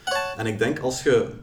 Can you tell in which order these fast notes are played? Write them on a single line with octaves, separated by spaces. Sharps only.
F#5 C#5 A5